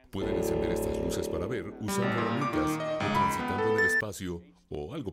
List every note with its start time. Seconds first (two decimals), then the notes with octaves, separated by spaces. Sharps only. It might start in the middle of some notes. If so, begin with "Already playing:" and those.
0.21 D1 A1
1.88 G3
2.02 A1
2.18 A#2
2.42 D6
2.53 D#3
2.80 D#5
3.00 C#2
3.15 B5
3.39 B3
3.58 A4
3.78 A6